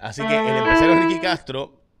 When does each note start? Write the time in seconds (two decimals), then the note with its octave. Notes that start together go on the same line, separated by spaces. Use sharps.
0.21 A3
0.65 E4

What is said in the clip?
Así que el empresario Ricky Castro,